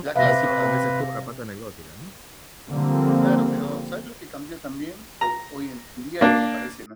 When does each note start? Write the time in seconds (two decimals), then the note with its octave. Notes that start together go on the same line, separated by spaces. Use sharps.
0.16 C3 B4 E5 F5 A#6
2.70 D3 F3 G3 A#3 C4
5.21 A#5
6.21 A#3 D4